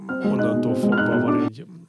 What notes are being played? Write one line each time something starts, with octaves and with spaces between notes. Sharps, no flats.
C4 F6
G#3
D#4 F#6
B2
C4
G#3
F6
D#4 F#6
B2 F#6
D4 D6